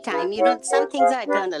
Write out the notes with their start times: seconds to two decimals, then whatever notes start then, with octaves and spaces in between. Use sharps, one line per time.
0.09 D4 F4 G#4 B4
0.38 E4 A4 C#5 F#5
0.67 G4 A#4 C#5 F#5
0.96 G#4 C5 F5
1.26 D4 G4 B4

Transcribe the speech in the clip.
time, you know, some things are eternal,